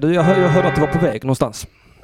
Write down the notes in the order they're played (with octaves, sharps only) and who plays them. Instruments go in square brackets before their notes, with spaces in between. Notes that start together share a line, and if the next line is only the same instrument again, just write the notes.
[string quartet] C#3 F#3 G4